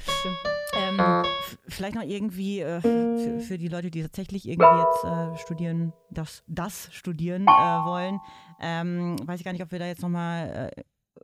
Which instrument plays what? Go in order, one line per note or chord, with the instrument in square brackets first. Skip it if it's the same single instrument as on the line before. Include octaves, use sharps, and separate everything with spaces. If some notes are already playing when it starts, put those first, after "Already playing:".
[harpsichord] C#5
D5
C#5
F2
C#5
[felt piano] A#3
[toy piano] G#4 A#4 B4 E5 B5
G5 A5 C6 C#6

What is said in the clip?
Stimmt. Ähm, vielleicht noch irgendwie äh, für, die Leute, die tatsächlich irgendwie jetzt äh, studieren, das, das studieren äh, wollen, ähm, weiß ich gar nicht, ob wir da jetzt nochmal äh,